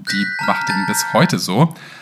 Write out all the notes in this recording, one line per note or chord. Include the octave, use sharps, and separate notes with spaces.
F#6 G6 A#6 B6
A5 A#5 F6
A5 G6 A6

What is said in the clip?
Die macht ihn bis heute so.